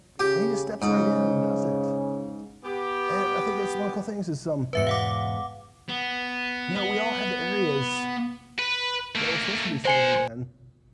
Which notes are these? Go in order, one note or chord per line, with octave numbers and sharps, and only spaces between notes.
C#3 G4
G#2 C#3
B3 G4
E2 G#2 B2 B4 E5 C#7
F5 F#5 D6
B3
B3
B4
A3 A#3
F#3 C5 G#5 C6 C#7